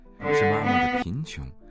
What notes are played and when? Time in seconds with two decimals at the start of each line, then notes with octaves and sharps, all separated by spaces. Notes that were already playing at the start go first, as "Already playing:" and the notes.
0.22 D3
0.63 B3